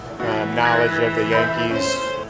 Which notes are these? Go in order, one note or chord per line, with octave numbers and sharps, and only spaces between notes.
E3 F#4
F#6 G#6 A#6
E5 B5 G6
C#4 C5